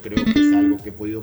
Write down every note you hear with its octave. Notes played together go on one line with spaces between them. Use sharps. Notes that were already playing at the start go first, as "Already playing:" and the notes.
B3
A3
D4